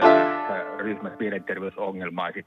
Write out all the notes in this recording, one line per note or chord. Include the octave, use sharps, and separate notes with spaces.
D4 F4 A4 E5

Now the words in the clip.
äh, ryhmät, mielenterveysongelmaiset